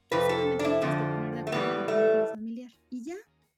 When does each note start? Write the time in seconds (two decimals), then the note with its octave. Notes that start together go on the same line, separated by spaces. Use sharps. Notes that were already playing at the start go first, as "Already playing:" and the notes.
0.12 F2 C3 B4
0.29 A4
0.59 D4
0.65 E4
0.82 F2 D3 F3
1.47 A3
1.52 A2 E3 G3 B3
1.88 A3